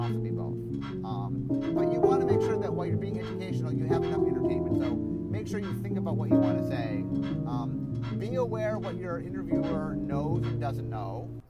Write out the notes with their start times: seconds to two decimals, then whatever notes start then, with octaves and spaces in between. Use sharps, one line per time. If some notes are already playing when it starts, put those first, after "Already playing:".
Already playing: A#2
0.09 A3
0.30 F3
0.50 A#2
0.69 C#2
0.90 F#3
1.10 B2
1.30 C#2
1.49 G#3 C#4 D#4
1.65 E4
1.70 E3
1.76 D#4 F4
1.90 C#3
2.03 F4 G4
2.10 F2
2.29 A2 G4 A4
2.50 G#3
2.70 E3
2.90 A2
3.10 A3
3.30 F#3
3.50 B2
3.70 C#2
3.90 E2 F4 G4
4.10 F3
4.17 E4 F#4
4.30 C3
4.43 D#4 F4
4.51 E2
4.70 A2 D4 E4
4.90 A3
5.10 F3
5.30 A2
5.50 G3
5.71 A#2
5.91 G3
6.10 A#2
6.31 F#2 C#4 D#4
6.51 F3
6.70 D3
6.91 F#2
7.11 C#2
7.30 D#3
7.51 C3
7.71 C#2
7.91 A#2
8.11 A3
8.31 F3
8.51 A#2
8.71 A3
8.91 F3
9.10 C#3
9.31 C#2
9.51 D2 C#4 D#4
9.71 G3
9.91 D3
10.11 D2
10.31 A#2